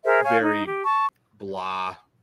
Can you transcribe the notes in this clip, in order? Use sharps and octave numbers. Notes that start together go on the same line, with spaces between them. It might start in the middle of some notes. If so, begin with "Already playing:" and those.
G#4 A#4 C5 E5
C#5 F5 G#5
D#4
G4
A5 C#6